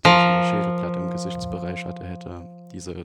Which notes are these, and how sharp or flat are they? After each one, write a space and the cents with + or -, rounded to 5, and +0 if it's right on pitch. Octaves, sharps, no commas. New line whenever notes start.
F3 +0 A#4 +0